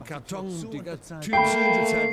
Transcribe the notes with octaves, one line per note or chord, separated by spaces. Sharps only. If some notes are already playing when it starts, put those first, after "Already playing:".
A3 A#3 G5 B5 C7